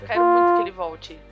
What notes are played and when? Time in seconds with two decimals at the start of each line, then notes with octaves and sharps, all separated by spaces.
0.16 F4